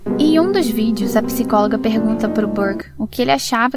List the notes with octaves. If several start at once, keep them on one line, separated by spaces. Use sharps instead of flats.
B2 G3 G#3 B3
B2 G3 A#3 B3
C4
C4
A#2 F3 A3 D4
D#4
E4